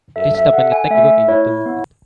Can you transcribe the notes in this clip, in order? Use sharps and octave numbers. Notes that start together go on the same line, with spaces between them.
A4 E5
E5
A4 F#5
G#5
A3 E5
E4 C#5
B3